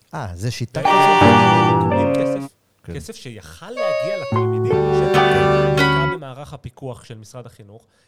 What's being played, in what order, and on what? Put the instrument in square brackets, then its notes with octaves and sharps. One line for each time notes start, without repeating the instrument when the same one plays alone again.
[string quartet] D4 F#4 G4 [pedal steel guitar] D#5 G5 [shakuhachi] A#5
[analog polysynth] G2 A#2 [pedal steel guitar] E3 G#5 F#6
[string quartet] C#3 [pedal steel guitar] C5 D5
[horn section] C#5 [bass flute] D#5
[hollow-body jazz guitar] A2 C6 [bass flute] F#4
[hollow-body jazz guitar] D2 C3 A4 [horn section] G3
[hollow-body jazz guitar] D2 G5 [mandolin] A3 B3 D5
[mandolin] C#4 F#5 B5